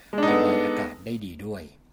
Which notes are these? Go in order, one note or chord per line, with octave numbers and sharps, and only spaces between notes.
G#3 B3 D4 D#4 A4